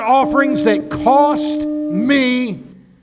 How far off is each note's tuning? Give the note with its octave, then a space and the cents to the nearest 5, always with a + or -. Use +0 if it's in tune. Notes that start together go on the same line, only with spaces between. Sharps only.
D4 +40
D4 +45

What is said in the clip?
offerings that cost me